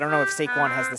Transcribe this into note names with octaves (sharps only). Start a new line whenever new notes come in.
G4
B3
C4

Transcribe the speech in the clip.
don't know if Saquon has the